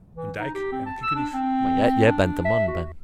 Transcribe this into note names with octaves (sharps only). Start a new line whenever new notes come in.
E3
D#4
G4
C4
A5
E6
D4
C4
D4
E5
F#4